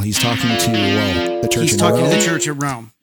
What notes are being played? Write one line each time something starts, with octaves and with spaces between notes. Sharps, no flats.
D#3 C4
F3
E3 F4 A4 D5 F5
F#3
F3 C4
F4 A4 D5 F5
F4
G#4 B4 D#5 G#5
F#3 F4